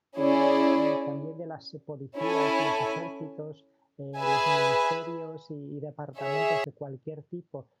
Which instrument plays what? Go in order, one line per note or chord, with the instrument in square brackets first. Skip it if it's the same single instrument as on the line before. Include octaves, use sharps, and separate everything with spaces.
[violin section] C#4 E4 G#4 D5
C#4 E4 A4 C#5 G#5
G#4 B4 E5 G#5
G#4 C#5 E5